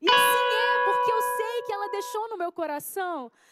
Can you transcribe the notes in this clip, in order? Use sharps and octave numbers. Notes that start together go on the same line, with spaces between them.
B4 C#5